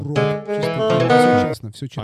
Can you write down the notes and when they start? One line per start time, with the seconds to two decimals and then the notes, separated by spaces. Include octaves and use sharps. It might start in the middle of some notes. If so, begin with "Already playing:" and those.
0.16 D3 G#3
0.48 G#3
0.63 E3
0.78 A3
0.90 F3
1.00 E3
1.09 D#3 B3